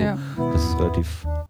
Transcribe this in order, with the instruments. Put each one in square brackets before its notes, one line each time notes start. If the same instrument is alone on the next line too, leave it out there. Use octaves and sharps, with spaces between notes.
[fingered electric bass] C#3 C#4
[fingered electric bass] B2 D#3 G#3 [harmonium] B3 E4
[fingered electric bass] D#2 G#2 C#4
[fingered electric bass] D#2 [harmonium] D4